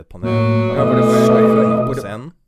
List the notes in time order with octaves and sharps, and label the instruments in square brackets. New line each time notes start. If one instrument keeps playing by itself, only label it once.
[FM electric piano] A2 A#3 [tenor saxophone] F#3
[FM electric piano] B2 [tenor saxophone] E3 [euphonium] A3 [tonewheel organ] D#5